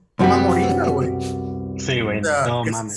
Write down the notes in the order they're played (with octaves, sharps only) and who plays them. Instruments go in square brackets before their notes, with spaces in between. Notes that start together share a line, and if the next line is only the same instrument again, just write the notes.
[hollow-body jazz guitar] C2 G3 B3 [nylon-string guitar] F#2 C4 F#4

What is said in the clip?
Toma moringa, güey. sí, güey. no, mames.